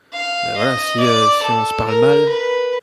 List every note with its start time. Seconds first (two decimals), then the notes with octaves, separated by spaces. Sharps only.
0.13 F5
0.57 D#5
1.00 D5
1.43 A4
1.87 A#4
2.29 B4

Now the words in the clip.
ben voilà, si, si on se parle mal